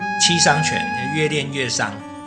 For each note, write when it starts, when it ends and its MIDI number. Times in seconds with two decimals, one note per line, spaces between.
0.01 1.43 80